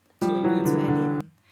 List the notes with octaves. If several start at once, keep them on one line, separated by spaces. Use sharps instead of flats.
F3 G3
E3 F#3
D3 E3
D3